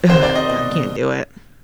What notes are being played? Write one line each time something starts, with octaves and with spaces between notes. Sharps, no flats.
C3 D#3 C5
D5
D#5
B2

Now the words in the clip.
ugh, I can't do it.